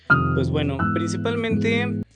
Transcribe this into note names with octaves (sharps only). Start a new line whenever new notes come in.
F2 C3 D#3 D#6 F6
G#2 E3 G#3 B3 E6 F#6
G#2 E3 G#3 B3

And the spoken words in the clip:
Pues bueno, principalmente